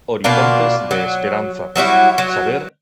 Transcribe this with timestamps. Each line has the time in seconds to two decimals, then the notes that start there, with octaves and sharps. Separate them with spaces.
0.24 B2 A#3 D4 F4
0.91 F#3
1.76 F#3 G3 E4 F#4
2.18 F#3